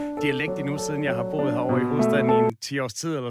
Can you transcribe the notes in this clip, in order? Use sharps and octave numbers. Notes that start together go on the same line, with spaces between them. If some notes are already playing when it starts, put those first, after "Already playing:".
Already playing: D4
A4
F#3
A4
F#3
D4
B2
A3
A4